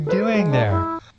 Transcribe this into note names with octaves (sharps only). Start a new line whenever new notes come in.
A4 B4 C5
G#3
D4
E4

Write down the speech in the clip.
doing there?